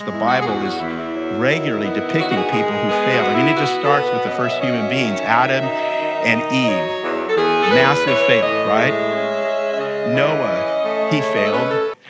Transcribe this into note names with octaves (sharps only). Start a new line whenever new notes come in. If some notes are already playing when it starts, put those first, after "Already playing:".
Already playing: G#3
E2 E4
F#4
G#4
E2 F#4
F#4
E2 E4
E4
F#3
D#3
B3
D#3 F#4
F#4
G#4
G#3 G#4
G#4
B3 G#4
F#4
B3
E4
B3 F#4
A4
B2 B4
F#2 D#5
E5
C#4 D#5
E5
D#3
F#2
D#4
D#3
D#4 D#5
D#5
F#3 C#5
E2
A4
E2 G#4
A4
E2 B4
E3 C#5
A2 D#5
G#3 E5
C#4
G#3
E5
C#3 D#5
E3
C#4
A3
C#3 C#5
D#5
A4
C#4 B4
A4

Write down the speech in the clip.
The Bible is regularly depicting people who failed. I mean, it just starts with the first human beings, Adam and Eve. Massive fail, right? Noah he failed.